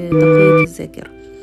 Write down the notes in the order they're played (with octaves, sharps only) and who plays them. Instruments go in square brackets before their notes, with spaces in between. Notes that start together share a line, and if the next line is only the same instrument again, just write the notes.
[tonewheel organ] D#3 D6 [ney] B4